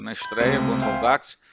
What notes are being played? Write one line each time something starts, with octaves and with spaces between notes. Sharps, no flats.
B5 G6
C#2 C3 A3 C5 B6
C5 E5 F5 G5 G#5 C6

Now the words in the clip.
na estreia contra o Dax,